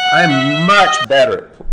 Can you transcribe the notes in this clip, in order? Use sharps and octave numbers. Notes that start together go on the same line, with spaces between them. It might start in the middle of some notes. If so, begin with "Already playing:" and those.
Already playing: F#5
E5
D#5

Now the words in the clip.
I'm much better